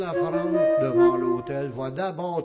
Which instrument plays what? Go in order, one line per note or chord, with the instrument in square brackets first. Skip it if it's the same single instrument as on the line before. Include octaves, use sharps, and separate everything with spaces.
[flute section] F4 [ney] C#5
[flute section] E4 [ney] D5
[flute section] E4 [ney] D#5
[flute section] F4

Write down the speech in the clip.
offrande devant l'autel, va d'abord